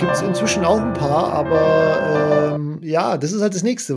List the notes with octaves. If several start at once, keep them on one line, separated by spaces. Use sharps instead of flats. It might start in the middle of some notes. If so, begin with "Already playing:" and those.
C5
C3 D5
F3
E2
E2
C3
F3
E2
E2
B2 C5
D5
G3 C5
C2 C5
C2
B2 D5
G3 D5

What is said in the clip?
Gibt es inzwischen auch ein paar, aber ähm, ja, das ist halt das Nächste.